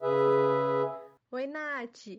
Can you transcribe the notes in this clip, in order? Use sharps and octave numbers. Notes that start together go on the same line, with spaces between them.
C#3 G#4 B4 E5